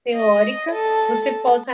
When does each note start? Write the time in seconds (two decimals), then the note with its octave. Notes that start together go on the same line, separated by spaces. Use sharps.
0.16 D#5
0.71 A4